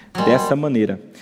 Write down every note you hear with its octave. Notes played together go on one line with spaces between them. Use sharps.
F#3 G3 A#4 D#5 G#5 C6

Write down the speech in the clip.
dessa maneira,